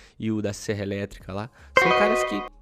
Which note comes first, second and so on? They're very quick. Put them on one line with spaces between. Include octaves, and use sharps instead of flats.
C5 F#4 B4 D#5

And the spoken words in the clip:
e o da serra elétrica lá. São caras que,